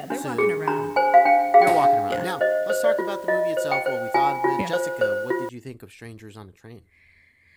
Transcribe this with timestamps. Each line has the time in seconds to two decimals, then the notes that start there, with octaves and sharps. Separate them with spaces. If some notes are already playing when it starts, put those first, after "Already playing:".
0.10 D4
0.38 G#4
0.68 D4 A#5
0.96 C5 G#5
1.14 F5
1.25 D4 G5
1.54 G#4 F5
1.62 G5
1.69 F5
1.84 D4
2.12 C5
2.41 C5 D#5
2.70 C5
2.84 D5
2.99 F4
3.28 F4 D#5
3.57 C5
3.71 G5
3.86 C5
4.14 F4 G#5
4.44 F4
4.73 C5
5.01 C5
5.30 F4